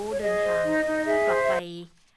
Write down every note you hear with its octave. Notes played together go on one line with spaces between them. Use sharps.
C#5
G#4 D#5
C5
D#4
D#4
G#4 E5
C5